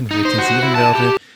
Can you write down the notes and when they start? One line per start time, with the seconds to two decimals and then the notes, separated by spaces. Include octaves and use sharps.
0.11 D#4
0.25 C5
0.38 F#4
0.63 E4
0.75 A5
0.95 G4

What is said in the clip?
noch rezensieren werde,